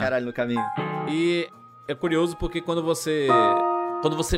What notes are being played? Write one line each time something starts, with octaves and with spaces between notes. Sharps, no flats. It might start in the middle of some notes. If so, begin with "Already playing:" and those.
G5 G#5 C6
D#3 F#3 A4
G#5
F4 D#5 A#5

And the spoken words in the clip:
caralho no caminho. E é curioso porque quando você. Quando você,